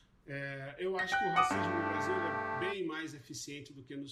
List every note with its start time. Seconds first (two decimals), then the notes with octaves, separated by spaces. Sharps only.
0.99 A#6
1.12 G5 F#6
1.36 F#5 A5 D6 D#6
1.50 G2 A3 G4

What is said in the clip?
É, eu acho que o racismo no Brasil é bem mais eficiente do que nos